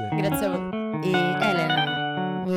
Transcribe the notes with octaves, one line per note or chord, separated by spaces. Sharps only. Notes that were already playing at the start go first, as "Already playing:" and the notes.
Already playing: F#5
D#3
C#4
F#3
A3
D#3
D3 F#5
F#3
F5
B3
F#5
D3 G5
F#5
D3
F#3